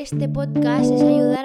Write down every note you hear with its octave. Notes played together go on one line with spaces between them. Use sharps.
D3 A3
D4
B3
D4